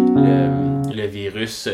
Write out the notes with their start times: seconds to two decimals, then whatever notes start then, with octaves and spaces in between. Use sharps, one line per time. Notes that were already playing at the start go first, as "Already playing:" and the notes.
Already playing: F#3 B3 C#4
0.15 C#3
0.59 C#3